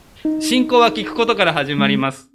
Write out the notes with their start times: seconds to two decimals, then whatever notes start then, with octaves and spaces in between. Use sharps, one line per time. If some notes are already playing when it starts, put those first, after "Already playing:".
0.25 D#4
1.78 G#3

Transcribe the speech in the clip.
信仰は聞くことから始まります。